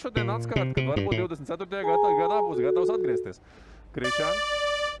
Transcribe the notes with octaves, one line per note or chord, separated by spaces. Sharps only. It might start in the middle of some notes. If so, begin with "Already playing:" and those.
A#2
C3
C3
G2
A2
G#4 G#5 A#5
F#4 A4
D5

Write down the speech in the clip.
šodien atskārta, kad varbūt 24. Gata, gadā būs gatavs atgriezties. Krišāna,